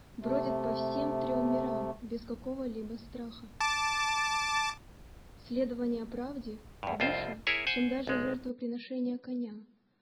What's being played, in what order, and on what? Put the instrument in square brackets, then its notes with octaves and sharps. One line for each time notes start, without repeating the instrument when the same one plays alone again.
[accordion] C3 A3
[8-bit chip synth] A5 D6
[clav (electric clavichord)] E2 G2
C2 F2 F4 C5
E4 G#4 A#4 C#5 E5
C5 F#5 G#5
B1 G#3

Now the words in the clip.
бродят по всем трем мирам без какого-либо страха. Следование правде выше, чем даже жертвоприношение коня.